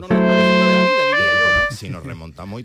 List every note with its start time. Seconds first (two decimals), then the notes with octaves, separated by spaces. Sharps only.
0.10 F#3 A3 E4 C5
1.13 D5